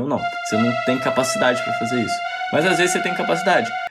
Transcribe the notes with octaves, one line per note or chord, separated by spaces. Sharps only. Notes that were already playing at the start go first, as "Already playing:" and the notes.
F5
E5
E5
F5
F5
F#5
F5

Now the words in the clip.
ou não. Você não tem capacidade para fazer isso. Mas às vezes você tem capacidade,